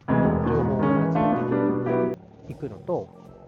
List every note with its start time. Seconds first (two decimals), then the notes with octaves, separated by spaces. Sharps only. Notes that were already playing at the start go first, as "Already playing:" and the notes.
0.08 D2 C3 E3 G#3
0.25 E1
0.43 E2 B2
0.61 G#2
0.79 D#3 G#3 C#4
0.96 E3
1.15 A3 D4 F4
1.32 B2
1.51 G3 B3 D4
1.69 B2
1.86 F#3 B3 E4 G4